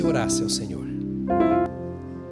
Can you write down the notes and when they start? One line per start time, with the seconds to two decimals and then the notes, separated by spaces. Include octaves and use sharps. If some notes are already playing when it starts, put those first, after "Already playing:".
0.04 E4
1.30 F4
1.40 E4
1.51 F4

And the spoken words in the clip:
orasse ao Senhor.